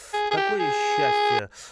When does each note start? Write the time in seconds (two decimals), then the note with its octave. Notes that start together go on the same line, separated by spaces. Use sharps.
0.13 G#4
0.31 G#4
0.37 G4
0.60 G#4